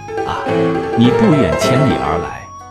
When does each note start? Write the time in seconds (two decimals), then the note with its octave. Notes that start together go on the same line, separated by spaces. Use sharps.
0.08 A4
0.17 G4
0.46 A2 E3 A3 C4
0.75 G4
0.83 A4
0.93 G4
1.03 A#2 G3 A#3 A4
1.14 A#4
1.23 C5
1.32 E5
1.42 E5
1.52 C5
1.61 A2 G3 C4 E5
1.75 E5
1.90 G4
2.04 A4